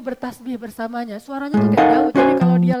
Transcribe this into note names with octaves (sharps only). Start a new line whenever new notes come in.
A2 G#3
D#4 A4 A#4 F5 F#5 G#5
C#4 F#4 C5 G#5
F3